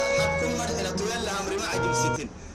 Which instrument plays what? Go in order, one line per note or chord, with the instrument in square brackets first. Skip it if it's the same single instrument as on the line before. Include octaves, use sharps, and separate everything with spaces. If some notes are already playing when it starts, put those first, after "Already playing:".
Already playing: [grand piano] B3 [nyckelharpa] C#5
[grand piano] E2
E4
A#3
F#3
G#4
E4
[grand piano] B2 [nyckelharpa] A#4
[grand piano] B2